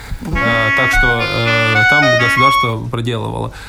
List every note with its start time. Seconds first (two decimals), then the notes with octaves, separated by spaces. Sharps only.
0.36 C#4
0.93 F#5
1.19 F4
1.46 D4
1.75 F#5
2.02 D#5
2.19 C#4
2.37 C#6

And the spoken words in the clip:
Угу. Так что там государство проделывало.